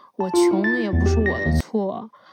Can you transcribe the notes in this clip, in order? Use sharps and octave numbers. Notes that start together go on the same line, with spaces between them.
A5
F4
E4
A6
E2
G4
A#6
D#2